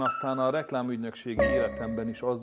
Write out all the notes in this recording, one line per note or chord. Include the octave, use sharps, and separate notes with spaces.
E6
C#2 C#5 A#6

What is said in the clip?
aztán a reklámügynökségi életemben is az